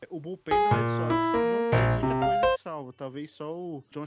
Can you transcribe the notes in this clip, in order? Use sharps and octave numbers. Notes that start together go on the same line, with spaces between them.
G#4
A#2
E4
A#3
A#1
C3
F5
C5